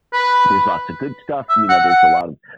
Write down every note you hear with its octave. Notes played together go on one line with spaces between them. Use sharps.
B4
E5
F#5
F#5